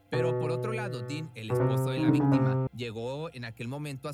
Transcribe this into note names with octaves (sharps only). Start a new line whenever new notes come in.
B2
B2
C3
D#3
D3
C#3
C3